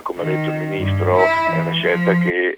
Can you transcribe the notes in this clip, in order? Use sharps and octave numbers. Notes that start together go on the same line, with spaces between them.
D#3
G2
E4
E3
F3